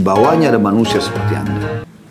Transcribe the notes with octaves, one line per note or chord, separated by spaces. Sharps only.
C#4
A#3 D#4
G#3 C#4
F3 A#3
A#2
G#2
G#2
A#2 D#3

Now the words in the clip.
bawahnya ada manusia seperti anda.